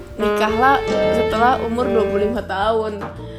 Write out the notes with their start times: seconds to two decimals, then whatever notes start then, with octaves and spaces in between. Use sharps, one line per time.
0.20 G#3
0.51 A4
0.87 G3 C4 D#4
1.36 A3
1.80 G3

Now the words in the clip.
nikahlah setelah umur 25 tahun.